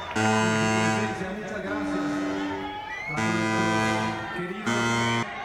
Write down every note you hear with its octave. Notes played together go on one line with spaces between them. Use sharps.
A2
G2
A2
A#2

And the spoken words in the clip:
por su presencia, muchas gracias a nuestros queridos